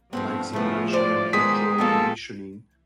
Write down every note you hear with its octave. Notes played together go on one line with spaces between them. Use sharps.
G2 F3 A3 B3 C4
A2 C#3 F3 A3 B3
C5 D5
D#3 G#3 B3 C5 D#6 B6
B2 F3 A#3 F#4 A4 G5